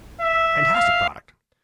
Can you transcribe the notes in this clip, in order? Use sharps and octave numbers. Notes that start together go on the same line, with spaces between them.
E5
F5